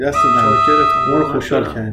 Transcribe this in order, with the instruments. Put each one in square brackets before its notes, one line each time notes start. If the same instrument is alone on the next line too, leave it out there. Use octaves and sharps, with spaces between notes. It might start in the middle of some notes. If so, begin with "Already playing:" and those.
[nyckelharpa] E5 D#6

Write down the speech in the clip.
دست در چاکرتم ما رو خوشحال کرد.